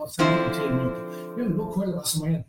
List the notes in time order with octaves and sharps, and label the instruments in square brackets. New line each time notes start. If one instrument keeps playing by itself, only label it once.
[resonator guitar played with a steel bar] D3 F3 C4 E4 C5